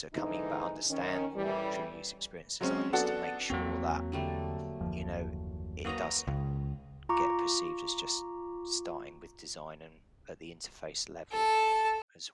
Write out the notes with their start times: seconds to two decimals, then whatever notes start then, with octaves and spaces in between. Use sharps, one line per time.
0.14 G#2 D3 E3 D#4
0.90 D#3 C#4
1.35 A2 E3 G3
2.61 F#3 G#3 C4 C#4
2.93 B3 D4 F#4 A4 F#5
3.50 E2 F#3 A#3 C4 F#4
4.12 D3 G3 A3
4.81 F#1 D#2 F3
5.85 A#3 F#4 B4 C#5 A#5 D#6
6.27 C#2
7.09 F4 A#5 C#6 D6
11.32 A4 A5